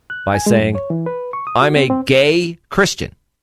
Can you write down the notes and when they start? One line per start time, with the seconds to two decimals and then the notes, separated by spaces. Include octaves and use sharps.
0.10 F#6
0.34 G#5
0.46 G#3
0.59 F#2
0.75 C#5
0.90 E3
1.06 B4
1.33 C#6
1.47 D#6
1.62 F#4
1.76 C4
1.90 C4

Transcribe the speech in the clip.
by saying, I'm a gay Christian.